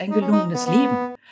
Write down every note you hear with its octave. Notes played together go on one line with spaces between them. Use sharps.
D#4
C#4
D#4
B3
B3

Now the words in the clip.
ein gelungenes Leben?